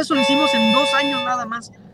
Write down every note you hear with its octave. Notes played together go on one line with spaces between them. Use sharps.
C#5 A5